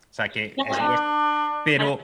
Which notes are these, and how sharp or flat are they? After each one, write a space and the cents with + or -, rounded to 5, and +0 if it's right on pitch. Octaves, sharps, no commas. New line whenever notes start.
D4 +25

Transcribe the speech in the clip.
o sea que es Pero,